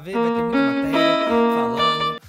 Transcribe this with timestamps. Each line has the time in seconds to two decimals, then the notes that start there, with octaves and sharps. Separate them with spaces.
0.13 A#3
0.52 C#4
0.93 E4 D#5
1.29 A#3
1.77 D5